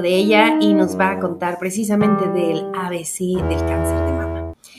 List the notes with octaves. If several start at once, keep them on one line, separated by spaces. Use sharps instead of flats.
D#4
F#2
G3
E2 E3